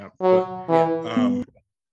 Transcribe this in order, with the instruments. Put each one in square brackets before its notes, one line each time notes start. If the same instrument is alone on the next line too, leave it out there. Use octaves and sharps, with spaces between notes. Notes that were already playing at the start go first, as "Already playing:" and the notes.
[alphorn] F#3
E3
[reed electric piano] B3